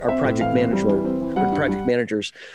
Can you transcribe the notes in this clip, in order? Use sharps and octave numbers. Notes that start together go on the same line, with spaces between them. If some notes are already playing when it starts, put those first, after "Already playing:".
C4 E5
A2
E3 F5
C4
G3
E3
C4
E3
G3 F#5
G2
G3